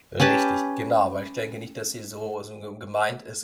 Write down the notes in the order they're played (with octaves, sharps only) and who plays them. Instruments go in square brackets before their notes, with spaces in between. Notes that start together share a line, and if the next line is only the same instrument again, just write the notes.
[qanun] C#4 G4 B4 A5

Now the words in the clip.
Richtig, genau, weil ich denke nicht, dass sie so, so gemeint ist.